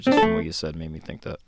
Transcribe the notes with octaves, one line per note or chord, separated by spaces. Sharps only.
C4
D4
A4
A3